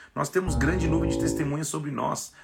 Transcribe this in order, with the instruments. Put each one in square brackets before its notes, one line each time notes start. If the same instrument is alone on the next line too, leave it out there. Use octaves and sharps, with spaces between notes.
[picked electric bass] C#2 A#2
[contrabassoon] A1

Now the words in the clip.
Nós temos grande nuvem de testemunhas sobre nós.